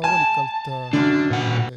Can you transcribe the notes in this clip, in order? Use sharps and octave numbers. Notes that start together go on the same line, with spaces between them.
G#5 A5
F#2 D3 D4
A#2 F#5